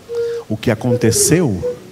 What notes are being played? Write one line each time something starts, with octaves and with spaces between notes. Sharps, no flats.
A#4
B4
A#4
G#4
F#4
G#4
B4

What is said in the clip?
o que aconteceu